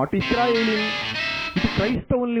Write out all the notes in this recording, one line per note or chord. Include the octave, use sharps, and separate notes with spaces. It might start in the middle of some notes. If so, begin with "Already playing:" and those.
C3
A#3 C#4
D4 G#4
A2
D#4 E5
A#2 D3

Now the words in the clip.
అటు ఇస్రాయేలీల్ని ఇటు క్రైస్తవుల్ని